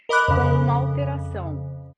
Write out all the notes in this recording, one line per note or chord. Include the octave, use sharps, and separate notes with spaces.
A#4 D#5 B5 D6 F#6
F2 C#3